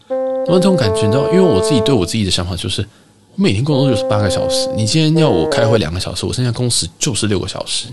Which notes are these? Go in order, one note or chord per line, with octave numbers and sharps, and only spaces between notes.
C4
C4
A3
C4
D#3
C#3